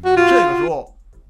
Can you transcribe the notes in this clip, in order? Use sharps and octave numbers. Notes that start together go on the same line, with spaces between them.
F#4
F4